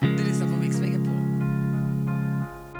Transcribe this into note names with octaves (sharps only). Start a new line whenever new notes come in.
C#3 F3 G#3